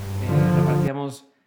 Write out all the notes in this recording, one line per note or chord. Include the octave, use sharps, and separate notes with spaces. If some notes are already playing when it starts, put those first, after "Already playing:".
Already playing: G2
D3 F3